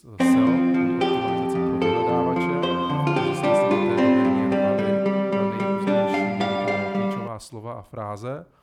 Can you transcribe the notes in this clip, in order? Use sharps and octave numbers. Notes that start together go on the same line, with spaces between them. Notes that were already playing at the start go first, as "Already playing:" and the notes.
F2 C4
F3
F3
F2 G4
F2
F2
F3 A4
F2
F3
F2 C5
D3
F4
F3 G4
G3 D4
G2 F4
G3 C4
G2
G3
G3
G3
G3
G3
G3 D4
G2 F5
G3 F5
G3 F5
G3